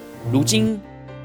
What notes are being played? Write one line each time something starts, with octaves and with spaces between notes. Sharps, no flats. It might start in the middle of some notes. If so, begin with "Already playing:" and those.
A#2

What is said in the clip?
如今，